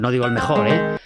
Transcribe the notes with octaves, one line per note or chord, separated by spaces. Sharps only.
F#5
C4
G#3
D#3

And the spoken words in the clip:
No digo el mejor, ¿eh?